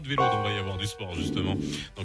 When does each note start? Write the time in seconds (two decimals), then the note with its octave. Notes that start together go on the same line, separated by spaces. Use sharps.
0.18 A#4 C5 F#5 G5 C#6
1.16 D#1 D2